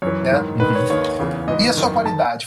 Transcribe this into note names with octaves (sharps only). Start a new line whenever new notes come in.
F#2 E3 C#5
G#2 D#3
G#2 D#3 B4
C#5
D#2 D#3 C#5
E2 C#3 E3
G#2 E3 D#5
F#2 D#3
D#3 A5